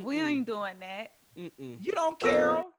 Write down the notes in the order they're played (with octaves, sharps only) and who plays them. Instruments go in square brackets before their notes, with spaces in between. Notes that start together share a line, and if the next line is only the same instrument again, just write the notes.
[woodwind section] F2 A#2 [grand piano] B3 E6 A#6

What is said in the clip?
We Mm-mm. ain't doing that. Mm-mm. You don't carol.